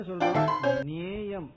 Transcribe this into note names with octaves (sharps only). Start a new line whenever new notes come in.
D4 F4 G5
D#2 A4 E5 F5
B5 C6
C4 C#4 G6